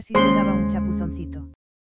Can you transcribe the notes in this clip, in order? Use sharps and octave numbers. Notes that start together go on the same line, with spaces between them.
D#2 C#3 G#3 C5 C6